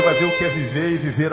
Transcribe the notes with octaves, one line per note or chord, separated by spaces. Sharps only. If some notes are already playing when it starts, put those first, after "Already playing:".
Already playing: C5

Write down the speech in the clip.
vai ver o que é viver e viver